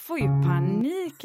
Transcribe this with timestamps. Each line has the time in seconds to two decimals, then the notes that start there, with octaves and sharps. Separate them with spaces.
0.21 C#3
0.45 F3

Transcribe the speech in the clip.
får ju panik